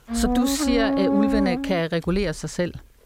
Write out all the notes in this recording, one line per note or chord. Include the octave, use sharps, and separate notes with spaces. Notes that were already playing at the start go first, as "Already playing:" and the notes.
A#3
B3
C#4
D#4
C#4
B3
C#4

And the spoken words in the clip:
Så du siger, at ulvene kan regulere sig selv?